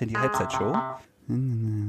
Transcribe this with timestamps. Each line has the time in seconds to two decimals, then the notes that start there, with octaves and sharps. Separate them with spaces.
0.15 G#3
0.34 C3
0.54 C3
0.74 C3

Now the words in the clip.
denn die Halbzeitshow?